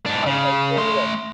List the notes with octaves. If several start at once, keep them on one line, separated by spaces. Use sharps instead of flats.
G#2 D4
C#3
A3 C6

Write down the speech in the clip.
much. I swear to God.